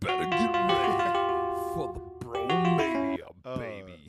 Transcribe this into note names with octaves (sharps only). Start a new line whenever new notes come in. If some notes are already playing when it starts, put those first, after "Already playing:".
F#4
F4
F4
G4
F#4
F4
G4
F#4
G4
F#4
F4
E4
C#4